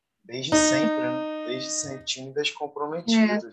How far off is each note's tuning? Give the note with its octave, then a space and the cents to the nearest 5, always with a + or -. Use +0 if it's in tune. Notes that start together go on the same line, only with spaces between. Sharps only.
D#4 -15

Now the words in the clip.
Desde sempre, né? Desde sempre, tímidas comprometidas.